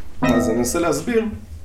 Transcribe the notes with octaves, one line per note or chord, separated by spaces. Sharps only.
G#1 B3 C4 D#5 E5 A#6